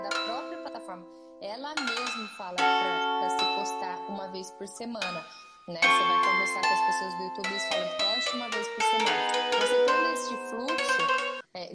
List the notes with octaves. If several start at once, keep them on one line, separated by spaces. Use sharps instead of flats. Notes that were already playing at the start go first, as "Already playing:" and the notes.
Already playing: C4 E4
F6
E6
F6
E6
D#6
E6
C#4 F#4 A4
E6
D#6
C4 F4 A4 C#6
C6
A5
E5
D#5
E5
D5
A#4
A4
A#4
B3 D#4 G#4 B4
B4
A#4
B4
C5
C5
C#5
C5
C#5
C5
C#5